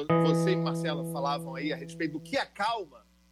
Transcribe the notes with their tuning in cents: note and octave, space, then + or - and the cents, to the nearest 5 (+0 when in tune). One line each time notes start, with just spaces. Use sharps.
E3 +10 D#5 +0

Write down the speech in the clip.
você e Marcela falavam aí a respeito do que acalma.